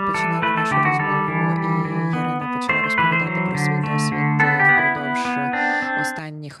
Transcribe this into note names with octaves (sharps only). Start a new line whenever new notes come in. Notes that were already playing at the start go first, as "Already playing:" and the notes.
Already playing: G3
E3 A4
A3 B4
A4
D3 G4
F#4
G3 A4
E3
G3
E3
B3
B3
A3 C5
C5
E3 B4
C5
F#3
D3
A3
D3
B3 A4
G4
B3
E4
B3
B3
C4 D4
C4